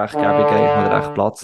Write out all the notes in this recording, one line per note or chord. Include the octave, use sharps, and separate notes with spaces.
D3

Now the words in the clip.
recht gäbig, eigentlich noch recht Platz